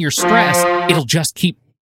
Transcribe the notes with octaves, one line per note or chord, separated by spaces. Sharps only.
F3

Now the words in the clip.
you're stressed, it'll just keep